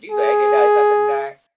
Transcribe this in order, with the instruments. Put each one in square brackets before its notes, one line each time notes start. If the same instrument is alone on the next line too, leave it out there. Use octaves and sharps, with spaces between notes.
[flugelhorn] G#4